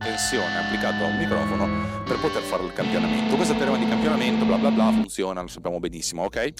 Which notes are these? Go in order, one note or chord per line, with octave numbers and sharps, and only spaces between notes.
G#2 F5 F#5 A5
E2 C#5
D4 G4 C#5
A3 B3